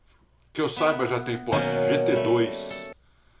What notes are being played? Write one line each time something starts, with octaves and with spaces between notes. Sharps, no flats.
B3 E5
B2 D#3 F#3 A#3 C#4
G3 A3
A4